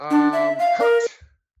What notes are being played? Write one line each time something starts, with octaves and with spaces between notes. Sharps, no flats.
D4
E5
F5
A#4